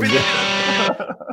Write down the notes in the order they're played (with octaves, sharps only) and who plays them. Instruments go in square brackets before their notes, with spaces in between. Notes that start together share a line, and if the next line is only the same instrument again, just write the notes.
[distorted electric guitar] G3 C#5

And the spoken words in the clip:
vedere la luce.